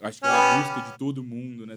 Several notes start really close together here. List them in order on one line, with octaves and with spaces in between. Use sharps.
C#4 G4 B3